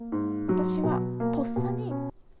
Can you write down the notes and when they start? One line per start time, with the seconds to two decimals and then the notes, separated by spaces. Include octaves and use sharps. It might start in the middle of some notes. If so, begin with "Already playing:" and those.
Already playing: A#3
0.12 G#2
0.49 F#3
0.84 B2
1.20 A#3
1.56 B2
1.91 C#4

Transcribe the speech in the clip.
私はとっさに